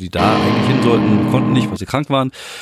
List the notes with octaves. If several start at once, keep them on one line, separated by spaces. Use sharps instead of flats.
B2 D#3 G#3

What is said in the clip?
die da eigentlich hin sollten, konnten nicht, weil sie krank waren.